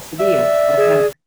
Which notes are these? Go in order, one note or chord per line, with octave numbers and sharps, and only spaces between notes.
D5 E5
G#4